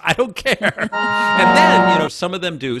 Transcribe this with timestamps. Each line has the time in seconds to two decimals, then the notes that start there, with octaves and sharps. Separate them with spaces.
0.93 G#3 A#5 F6
1.34 A#2 F#3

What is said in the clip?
I don't care. and then, you know, some of them do.